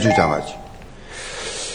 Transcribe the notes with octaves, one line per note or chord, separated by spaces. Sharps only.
D#5
G5
G#5
F#5